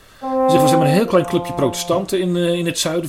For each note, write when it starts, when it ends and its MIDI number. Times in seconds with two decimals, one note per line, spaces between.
0.22 0.97 60
1.06 1.93 53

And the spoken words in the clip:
Hij zegt, we zijn maar een heel klein clubje protestanten in, eh, in het zuiden